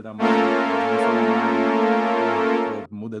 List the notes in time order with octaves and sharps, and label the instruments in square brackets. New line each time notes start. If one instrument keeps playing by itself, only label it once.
[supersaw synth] A3 A#3 C#4 F4 A4 A#4